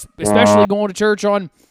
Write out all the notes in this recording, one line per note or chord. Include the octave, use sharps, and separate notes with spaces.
G#2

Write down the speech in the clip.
especially going to church on